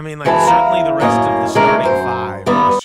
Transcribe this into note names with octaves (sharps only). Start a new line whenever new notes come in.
F#2 E3 G#3 C#4 B4 A5
E2 E4 F5 A#5
F#2 A2 A#3 C#4 G#4 D#5
D3 G#3 A3 C#4 A#4
F#2 C5
D#3 G3 A#3 B3 D#4